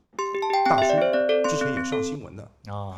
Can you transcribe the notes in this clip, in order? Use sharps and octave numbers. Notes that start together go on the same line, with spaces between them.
G4 C6
G4
A5
G4 G5
C4 G5
G4 E5
D5
C4 C5
C4 D5
A4 D5
C4 C6
C4
C4
A4